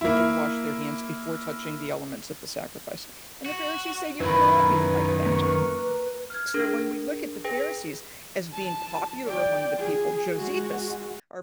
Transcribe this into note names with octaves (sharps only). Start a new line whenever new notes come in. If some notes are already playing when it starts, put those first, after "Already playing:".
A#3 E4
F#4
F#2 D#3 E4 A#4 B4 B5
A#3 A#4 C#6
F6 G#6
D4 G#4 A#4
G#4 B4 G5
A5
D5 G5
G#4
G#3 F#4